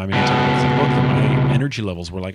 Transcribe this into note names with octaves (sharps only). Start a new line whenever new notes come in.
C#2 B2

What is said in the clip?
I mean, I talk about this in the book that my energy levels were like